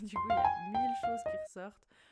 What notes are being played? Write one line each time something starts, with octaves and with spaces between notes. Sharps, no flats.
C6
F5
G5
G#5
G5
F5
D#5